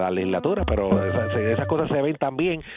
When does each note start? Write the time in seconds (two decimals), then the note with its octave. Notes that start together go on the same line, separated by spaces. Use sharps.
0.15 B3
0.92 G2 G3 D5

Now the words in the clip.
la legislatura, pero esas, esas cosas se ven también.